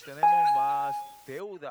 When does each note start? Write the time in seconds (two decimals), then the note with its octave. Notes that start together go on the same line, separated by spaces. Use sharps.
0.23 G#5